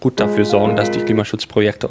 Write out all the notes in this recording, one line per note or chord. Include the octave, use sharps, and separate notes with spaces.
G#3 F4
F4
F5
G#3 A#4
F4
F4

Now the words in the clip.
gut dafür sorgen, dass die Klimaschutzprojekte